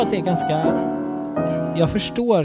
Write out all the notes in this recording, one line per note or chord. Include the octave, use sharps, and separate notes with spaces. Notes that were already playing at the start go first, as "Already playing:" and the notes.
Already playing: F#2 D#3 G3 A#3 G5
F#5
F5
F#5
D2 D3 F#3 A#3 E5
E2 C#3 E3 D#5